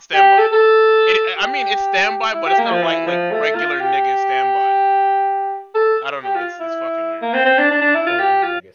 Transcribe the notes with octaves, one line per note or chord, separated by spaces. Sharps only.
G4
A4
A4
G4
E4
G4
A#3
F3
E3
F3
A3
F4
G4
A4
G4
F4
E4
A#3
C4
C4
D4
D4
D4
E4
F4
G4
F4